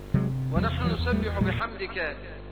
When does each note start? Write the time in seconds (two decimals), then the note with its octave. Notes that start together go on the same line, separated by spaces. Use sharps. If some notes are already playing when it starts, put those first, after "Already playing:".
0.14 C3 F#3 G#3
0.56 E2 F3 G3
0.84 E3 F#3
0.98 E2
1.12 G3 A3
1.41 A#2 F#3 G#3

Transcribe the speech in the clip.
ونحن نسبح بحمدك